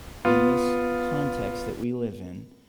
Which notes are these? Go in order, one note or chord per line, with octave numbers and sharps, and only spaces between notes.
B3 F4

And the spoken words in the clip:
in this context that we live in